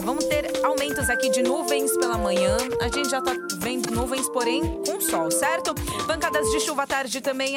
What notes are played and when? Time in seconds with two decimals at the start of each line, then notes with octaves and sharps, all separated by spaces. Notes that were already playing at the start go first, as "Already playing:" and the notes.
Already playing: E4
0.12 C5
0.37 D4
0.62 A4
0.87 D4 G6
1.12 C5
1.38 F4
1.63 A4
1.88 F4 F6
2.14 C5
2.39 A#4 E6
2.64 A#4
2.90 F4 F6
3.02 F6
3.15 F4 E6
3.27 G6
3.40 D4 F6
3.66 F4
3.91 D4 E6
4.04 D6
4.17 A#4 C6
4.30 A#5
4.42 E4
4.67 G4
4.92 E4
5.03 G6
5.13 C5 F6
5.24 E6
5.33 D6
5.43 D4 C6
5.69 F4
5.87 C6
5.93 D4 D6
6.19 A4 C6